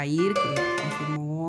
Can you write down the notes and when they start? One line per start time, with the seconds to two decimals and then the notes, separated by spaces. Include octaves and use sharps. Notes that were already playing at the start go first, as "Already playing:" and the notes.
0.18 D4
0.36 D5
0.56 F4
0.78 G#3
0.91 D4